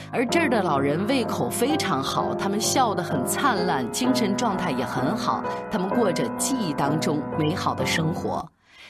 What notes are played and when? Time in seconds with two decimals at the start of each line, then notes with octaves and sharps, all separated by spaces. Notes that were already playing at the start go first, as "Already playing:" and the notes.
Already playing: G#1
0.29 G2 F3 G#3
0.76 G#1
1.22 G2 F3 G#3
1.69 G#1 G4
2.16 G2 F3 G#3
2.63 G#1
3.10 G2 F3 G#3
3.57 B1 G#4
4.04 B2 G#3 B3
4.51 B1
4.97 B2 G#3 B3
5.44 B1 B4
5.91 B2 G#3 B3 C5
6.38 B1
6.85 B2 G#3 B3
7.32 G1 B4
7.79 F2 C3 G3